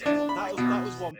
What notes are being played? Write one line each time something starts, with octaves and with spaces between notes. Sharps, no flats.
D4
B5
B2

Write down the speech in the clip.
yeah, lot. That was- that was one